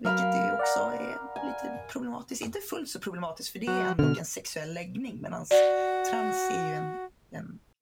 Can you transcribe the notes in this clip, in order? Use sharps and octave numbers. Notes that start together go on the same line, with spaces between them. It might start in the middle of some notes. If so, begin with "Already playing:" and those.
F#3 A#4 F5 B5
D5 F#5 A#5
G#5
F#3 F#4
B2 D3 F6
F#4 D5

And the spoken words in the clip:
vilket är också är lite problematiskt. Inte fullt så problematiskt, för det är ändå en sexuell läggning, medan trans är ju en, en